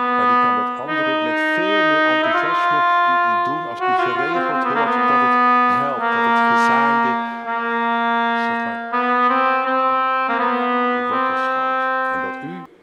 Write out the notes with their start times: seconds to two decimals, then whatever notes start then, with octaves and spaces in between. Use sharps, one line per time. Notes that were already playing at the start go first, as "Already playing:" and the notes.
Already playing: B3
0.88 D#4
2.23 E4
2.34 F4
3.81 F#4
3.99 F4
4.17 F4
4.35 C4
4.53 C4
4.65 B3
4.75 A#3
4.85 B3
6.00 A#3
7.47 A#3
8.93 B3
9.30 C4
9.66 C4
10.29 A#3
10.39 B3
11.12 C4